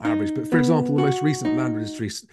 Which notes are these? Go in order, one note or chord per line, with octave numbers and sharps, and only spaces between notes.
D#4
B3
F#4
D#4